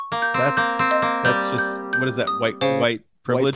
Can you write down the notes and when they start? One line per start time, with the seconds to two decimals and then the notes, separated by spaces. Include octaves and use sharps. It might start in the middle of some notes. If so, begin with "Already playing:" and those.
Already playing: C#6
0.12 A#3
0.22 G6
0.34 C4
0.57 A#3 G6
0.79 C4
0.91 D#5
1.02 A#3
1.25 G3 G6
1.58 G6
1.93 G6
2.27 D#6
2.61 C#3 C5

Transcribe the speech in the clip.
That's that's just what is that white white privilege?